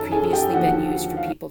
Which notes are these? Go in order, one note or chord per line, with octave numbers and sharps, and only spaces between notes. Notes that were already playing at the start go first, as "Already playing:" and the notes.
Already playing: F#2 D#3 A4 A5
G#4 G#5
G4 G5
D#2 D3 F3 F#4 F#5
F5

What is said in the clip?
previously been used for people